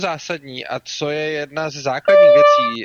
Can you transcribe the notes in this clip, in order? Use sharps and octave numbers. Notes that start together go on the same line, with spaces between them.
D5